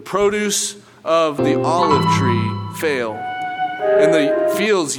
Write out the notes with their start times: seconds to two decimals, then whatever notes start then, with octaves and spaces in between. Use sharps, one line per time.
1.38 B2 C4 F4 G4
1.78 G3 A5 B5 C#6
1.91 G#2 E3 G3 B5 E6
3.14 F#5
3.81 G4 G#4 D#5
4.28 E4 F4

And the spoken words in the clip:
produce of the olive tree fail, and the fields